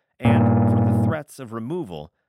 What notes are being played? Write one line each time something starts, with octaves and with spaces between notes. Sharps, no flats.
G2 A#2